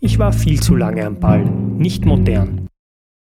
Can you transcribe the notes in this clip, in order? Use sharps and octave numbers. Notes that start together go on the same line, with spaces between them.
A1
F3
A2 C3 F3 G3
G1 F#2